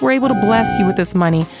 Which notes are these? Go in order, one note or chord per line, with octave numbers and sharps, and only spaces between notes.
B1 C#3 F#5 G5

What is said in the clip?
We're able to bless you with this money